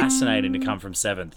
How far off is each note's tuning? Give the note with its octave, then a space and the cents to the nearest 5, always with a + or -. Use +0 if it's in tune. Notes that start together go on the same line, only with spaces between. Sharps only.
C4 +10